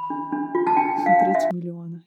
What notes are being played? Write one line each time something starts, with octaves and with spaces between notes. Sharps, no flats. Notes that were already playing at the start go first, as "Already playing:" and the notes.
Already playing: B5
D4
D4
F4
A5
D4 G5
D4
F5
D4
E5